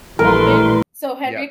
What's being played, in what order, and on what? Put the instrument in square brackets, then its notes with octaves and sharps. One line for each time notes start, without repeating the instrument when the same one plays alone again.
[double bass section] A#1 G3 [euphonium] E3 [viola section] A3 B4 C6 [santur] A#4